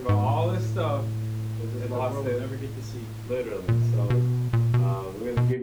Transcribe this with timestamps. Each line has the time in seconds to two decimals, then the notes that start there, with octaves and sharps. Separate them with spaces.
0.09 G#2
0.26 A#2
0.30 A2
3.68 A#2
4.10 B2
4.53 A#2
4.74 B2
5.37 B2